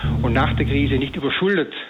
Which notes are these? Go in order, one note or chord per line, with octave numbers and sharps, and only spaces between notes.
D2 A#2 D3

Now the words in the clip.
und nach der Krise nicht überschuldet